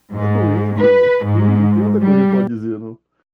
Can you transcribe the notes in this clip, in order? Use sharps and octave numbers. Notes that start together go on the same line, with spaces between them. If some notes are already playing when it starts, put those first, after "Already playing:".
G#2
B4
G#2
G3